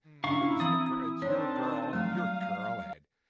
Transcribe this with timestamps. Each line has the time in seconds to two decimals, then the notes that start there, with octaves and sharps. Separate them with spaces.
0.24 C#3 D4 E4 E5 F5 A#5 C#6
0.60 E3 C4 A#5 D#6
1.22 D#3 C4 D4 C#5 A5
1.93 F#3 G3 A3 F5